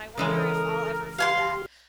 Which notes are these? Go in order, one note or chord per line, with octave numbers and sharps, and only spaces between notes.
C#3 E3 G#3 A4 A#4 D#6
G4 F5 G#5 C6